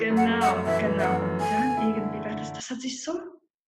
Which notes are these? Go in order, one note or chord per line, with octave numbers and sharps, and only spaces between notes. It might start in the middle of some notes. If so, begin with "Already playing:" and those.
Already playing: A3
F#2
F#5
A3
F#5
F#2
E3 E5
E3
E5
F#2 F#5
F#2
A3 G#5
D3
E4
D3
A3
D3